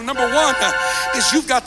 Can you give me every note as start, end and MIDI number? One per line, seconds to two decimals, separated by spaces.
0.15 1.36 72
0.15 1.36 78
0.15 1.36 81
0.15 1.36 89
0.15 1.36 90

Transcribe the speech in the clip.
Number one uh, is you've got